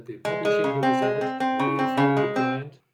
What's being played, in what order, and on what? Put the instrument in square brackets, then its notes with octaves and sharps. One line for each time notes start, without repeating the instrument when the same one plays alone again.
[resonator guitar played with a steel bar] G#3
G#3
C#3
C4
G#3
C4
C4
C#3
C4
C#3
G#3
C4